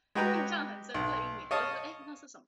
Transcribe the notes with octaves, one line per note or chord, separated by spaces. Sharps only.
G#3 F#4 G4 B4 G5 A#5
B1
C#5 D#5 F5 A5